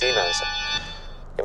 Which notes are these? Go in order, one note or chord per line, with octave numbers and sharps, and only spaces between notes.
G#5 A5 D6 F#6 A6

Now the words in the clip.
sinänsä ja